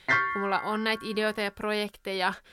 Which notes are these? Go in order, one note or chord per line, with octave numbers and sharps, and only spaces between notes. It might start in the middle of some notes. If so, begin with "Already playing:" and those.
C#6 F6 G6 A6 B6 C7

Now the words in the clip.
kun mulla on näitä ideoita ja projekteja,